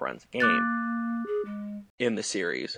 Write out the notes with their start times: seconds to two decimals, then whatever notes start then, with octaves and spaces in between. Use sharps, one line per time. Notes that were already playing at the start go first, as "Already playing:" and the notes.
0.40 A#3 D6 F#6 A6
1.26 G#4
1.45 G#3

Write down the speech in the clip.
runs a game in the series.